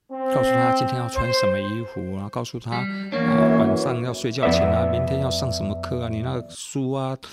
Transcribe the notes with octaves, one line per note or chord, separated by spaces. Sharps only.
C4
C5
G3
E2 A#3 D4 C#5
F#2 E3
F2 B3 D5 E5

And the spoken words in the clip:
告诉他今天要穿什么衣服啊，告诉他啊晚上要睡觉前啊，明天要上什么课啊，你那个书啊